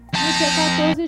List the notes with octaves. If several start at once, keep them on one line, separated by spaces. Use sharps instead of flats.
F2 D#4 A5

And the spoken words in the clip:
No dia 14